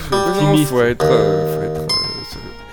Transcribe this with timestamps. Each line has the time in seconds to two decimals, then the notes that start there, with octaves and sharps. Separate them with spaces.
0.12 G3
1.00 D#2
1.90 C6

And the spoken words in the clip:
Mais non, faut être... euh, faut être... euh, c'est-